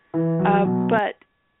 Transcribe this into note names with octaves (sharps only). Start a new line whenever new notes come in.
E3
F#3
B2